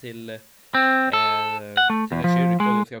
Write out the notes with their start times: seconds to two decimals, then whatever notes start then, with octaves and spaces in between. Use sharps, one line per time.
0.75 C4
1.13 A4
1.77 F#5
1.90 A3
2.12 E2
2.24 F3
2.60 G#3